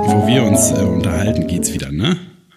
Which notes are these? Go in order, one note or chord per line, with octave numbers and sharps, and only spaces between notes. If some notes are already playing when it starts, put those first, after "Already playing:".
Already playing: G#3 G#5
A2 F#5
A2 E5
D#5
A2
C#5
E2 E5
D#5
C#4 B4
A3
E2
D#2 D#5
D#2 D#5
C#3
A3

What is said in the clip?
Wo wir uns äh, unterhalten, geht's wieder, ne?